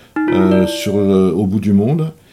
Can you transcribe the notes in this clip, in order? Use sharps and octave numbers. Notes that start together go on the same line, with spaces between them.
D#4
F4
E4
D5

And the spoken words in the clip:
euh, sur au bout du monde,